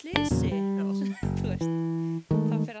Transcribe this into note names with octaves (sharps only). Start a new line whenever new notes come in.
F#1 C3 D4
E2 A#2 C#3 F#3
G3
F#1
E3
D#3 G#3 A3